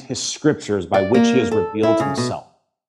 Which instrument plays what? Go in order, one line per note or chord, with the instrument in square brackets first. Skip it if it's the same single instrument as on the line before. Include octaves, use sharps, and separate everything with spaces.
[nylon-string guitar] D5
A#3
A4
E4
C#3
B2